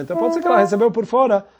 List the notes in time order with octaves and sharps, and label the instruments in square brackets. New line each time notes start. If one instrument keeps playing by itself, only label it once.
[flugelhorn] E4
F4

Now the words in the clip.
Então pode ser que ela recebeu por fora